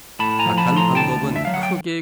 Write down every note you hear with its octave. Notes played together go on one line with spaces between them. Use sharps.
A2 A5 B5
G#5 A#5
F3
A5 B5
A2
A#5 C6
D2 G5 A5
D2
E5
F#3 F5
F#5
G5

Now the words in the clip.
악한 방법은 크게